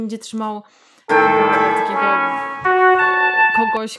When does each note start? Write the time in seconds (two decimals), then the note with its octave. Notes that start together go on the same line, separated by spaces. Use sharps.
1.09 A2 D#3 A4 G5
1.53 G#5 B5 D6
1.92 C#4
2.64 F#4
2.99 A5